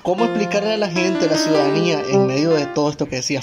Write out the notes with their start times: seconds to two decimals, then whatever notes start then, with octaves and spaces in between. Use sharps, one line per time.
0.18 F3 F4
0.96 E4
1.15 D4
1.35 D#4
1.55 G4
1.73 G#3
2.12 G3
2.51 F4